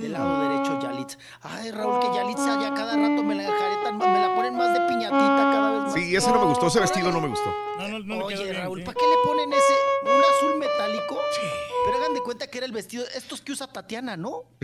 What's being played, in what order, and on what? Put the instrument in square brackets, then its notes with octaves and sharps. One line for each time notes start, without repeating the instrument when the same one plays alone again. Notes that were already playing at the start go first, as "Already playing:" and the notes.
[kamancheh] C#4
B3
C#4
D4
G#4
F#4
F4
C#4
B3
F#4
G#4
B4
C#5
C#5
D5
D5
B4